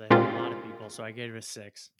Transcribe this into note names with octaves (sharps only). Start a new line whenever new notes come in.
A#2 G#3 A#3 C4 F4 G4